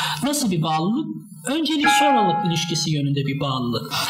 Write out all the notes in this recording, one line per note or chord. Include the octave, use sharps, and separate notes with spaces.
G#5 E6 F6 G#6 C7 D7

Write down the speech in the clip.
Nasıl bir bağlılık? öncelik sonralık ilişkisi yönünde bir bağlılık.